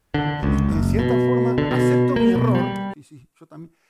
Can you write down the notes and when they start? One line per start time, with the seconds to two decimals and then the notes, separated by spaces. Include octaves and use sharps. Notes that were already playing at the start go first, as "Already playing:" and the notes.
0.14 D3
0.43 C#2
0.69 F#1
0.99 B2
1.58 D3
1.71 B2
2.16 A#3
2.35 B2
2.55 G3